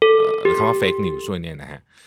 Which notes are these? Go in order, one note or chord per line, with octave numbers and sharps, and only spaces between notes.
A4
G4